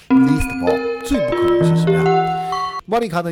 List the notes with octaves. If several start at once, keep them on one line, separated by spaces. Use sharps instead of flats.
C4
D#7
A#4
D5
F4
E3
G4
F#5
C#6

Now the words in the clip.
Least of all，最不可能是什么样？莫妮卡呢？